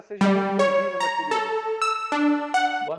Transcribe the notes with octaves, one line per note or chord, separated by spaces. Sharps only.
G3
C#5
A#5
A4
E6
D4
F#5